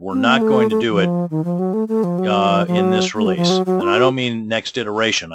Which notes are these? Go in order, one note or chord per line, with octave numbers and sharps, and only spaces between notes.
C4
A#3
A3
A3
F3
D#3
F3
F#3
A3
A3
F3
F#3
F3
F3
F#3
A3
F#3
F3
F#3
F#3
F4
F#4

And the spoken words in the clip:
We're not going to do it uh, in this release, and I don't mean next iteration.